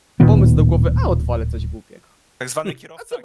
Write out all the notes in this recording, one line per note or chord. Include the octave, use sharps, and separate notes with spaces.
D1 A#2 D#3 B3